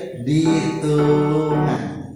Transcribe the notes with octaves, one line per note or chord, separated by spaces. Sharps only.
B2 G3
B2 F#3 A4
B2 F#3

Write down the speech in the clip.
ditulungan.